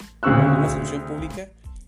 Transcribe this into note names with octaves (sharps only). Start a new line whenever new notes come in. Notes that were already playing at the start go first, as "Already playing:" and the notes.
D2 C#3 C4 C#6 E6 F#6